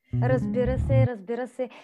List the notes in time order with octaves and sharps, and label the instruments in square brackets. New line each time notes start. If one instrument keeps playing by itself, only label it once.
[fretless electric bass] B2
C#3
G#3
C2
D1
A#2